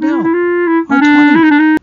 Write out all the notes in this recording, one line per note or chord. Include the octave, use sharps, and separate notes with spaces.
D#4
E4
E4
F4
E4
C#4
D4
E4
D#4
D4
D#4